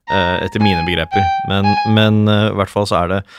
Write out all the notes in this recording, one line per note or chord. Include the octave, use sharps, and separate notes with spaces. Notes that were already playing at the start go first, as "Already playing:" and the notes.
A#5
G#5
G5
G#5